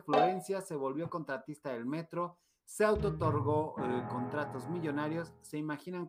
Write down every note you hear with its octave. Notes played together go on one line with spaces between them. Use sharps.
C4 D#5 F#5
C#2 D#3
G#2 B2 E3
E1 E2 A2